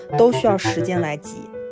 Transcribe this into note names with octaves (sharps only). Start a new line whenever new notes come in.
D3
C3
A#2
A2
A#2
A#2